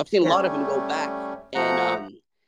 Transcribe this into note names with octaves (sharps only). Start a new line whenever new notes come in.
G3 A3 C#4
F3 A3 F#5 A#5